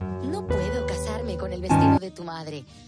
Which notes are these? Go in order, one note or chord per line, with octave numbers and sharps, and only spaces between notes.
F#2
D#2 B4
G2 D#3 C#4 F4 G#5 A5